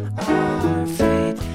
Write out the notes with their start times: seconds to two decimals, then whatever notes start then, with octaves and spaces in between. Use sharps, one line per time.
0.27 D#3 G#3 D#4 F#4
0.64 E3
0.99 A3 C#4 E4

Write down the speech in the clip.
our fate.